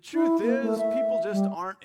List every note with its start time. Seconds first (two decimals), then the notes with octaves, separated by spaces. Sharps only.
0.14 E4
0.43 A#3
0.62 A3
0.78 E5
1.31 G3